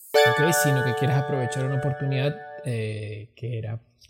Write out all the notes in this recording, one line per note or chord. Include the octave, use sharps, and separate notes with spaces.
A4 D5 F#5 F#6 G#6 A6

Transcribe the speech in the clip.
¿ok? Sino que quieras aprovechar una oportunidad eh, que era